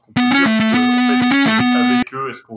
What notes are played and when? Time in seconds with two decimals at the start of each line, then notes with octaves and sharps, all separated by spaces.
0.17 B3
0.31 C#4
0.46 A3
0.60 A3
0.74 B3
1.22 B3
1.31 C#4
1.46 A3
1.60 B3